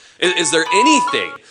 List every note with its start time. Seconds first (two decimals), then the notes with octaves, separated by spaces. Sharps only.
0.24 F#4 A5 C#6
0.66 B3 B5 D6
1.07 C#4 C#6 F6